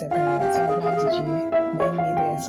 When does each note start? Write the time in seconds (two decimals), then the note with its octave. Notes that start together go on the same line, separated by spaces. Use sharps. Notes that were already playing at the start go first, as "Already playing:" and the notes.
Already playing: E5
0.11 F4 F5
0.26 G#5
0.40 G4 F5
0.54 F5
0.68 G#4 F5
0.82 G#4 F5
0.92 G4
0.95 G#4
1.05 E5
1.11 F4
1.25 E4
1.52 E4 E5
1.80 F4 C#5
1.98 F5
2.07 F4
2.17 G5